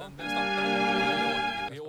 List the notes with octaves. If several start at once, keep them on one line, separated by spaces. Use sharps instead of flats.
G3 A#3 D4 F5 G#5